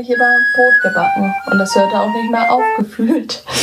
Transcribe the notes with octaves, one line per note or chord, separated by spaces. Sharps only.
G#6
F#6
G5
G5
F6
A#5
F5
A4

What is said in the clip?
ich immer Brot gebacken. Und das hörte auch nicht mehr aufgefühlt.